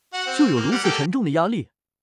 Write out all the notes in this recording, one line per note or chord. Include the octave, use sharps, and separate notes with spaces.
F#4 F#5
C4
A#3
G3 F#5
A#3 G4 A4